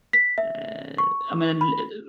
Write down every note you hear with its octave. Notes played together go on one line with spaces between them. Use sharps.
B6
E5
C#6
B5